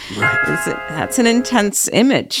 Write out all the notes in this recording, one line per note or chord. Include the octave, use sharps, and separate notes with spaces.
G#4 C5 E5 F5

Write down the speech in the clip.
Right. Is it, that's an intense image.